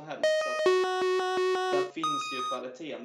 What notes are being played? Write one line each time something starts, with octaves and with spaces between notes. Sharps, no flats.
D#5
F#4
D#6